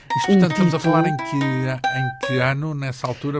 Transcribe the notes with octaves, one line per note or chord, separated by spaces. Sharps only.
A#5
F#4
D#4
G5
E4
D#4
G5
C#5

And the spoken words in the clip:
Isto, portanto, um estamos a falar em que, em que ano, nessa altura?